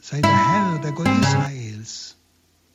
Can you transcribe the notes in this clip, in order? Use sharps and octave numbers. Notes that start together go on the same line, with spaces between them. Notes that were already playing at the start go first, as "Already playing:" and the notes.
E4
C4
C#3